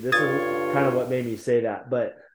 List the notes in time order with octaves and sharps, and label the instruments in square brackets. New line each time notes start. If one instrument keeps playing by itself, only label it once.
[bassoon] G2 [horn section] D3 F4 C#5 [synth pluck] D#6 G#6 A6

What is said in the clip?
This is kind of what made me say that, but